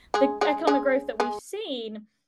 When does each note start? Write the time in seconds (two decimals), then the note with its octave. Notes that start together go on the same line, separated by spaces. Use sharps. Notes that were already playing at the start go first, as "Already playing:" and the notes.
0.14 G#3 G#4
0.41 G#3 G#4
0.67 G#3 G#4
1.20 G#3 G#4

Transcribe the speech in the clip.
the economic growth that we've seen